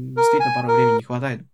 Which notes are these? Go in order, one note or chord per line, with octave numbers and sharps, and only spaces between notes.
A#4
G#5
A#4